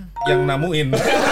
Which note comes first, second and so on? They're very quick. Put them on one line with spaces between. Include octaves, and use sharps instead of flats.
A#5 F5 F#4